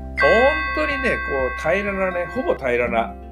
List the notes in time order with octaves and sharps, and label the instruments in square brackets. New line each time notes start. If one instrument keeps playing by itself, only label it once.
[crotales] C#6 G6 B6 C7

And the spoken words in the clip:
本当にねこう平らなねほぼ平らな